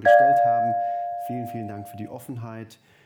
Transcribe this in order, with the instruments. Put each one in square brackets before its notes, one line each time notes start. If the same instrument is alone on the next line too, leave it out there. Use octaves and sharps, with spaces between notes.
[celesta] D5 F5 G#6